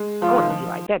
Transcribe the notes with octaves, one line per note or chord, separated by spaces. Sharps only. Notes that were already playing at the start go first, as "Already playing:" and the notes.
Already playing: G#3
F3 F4
D#3
F3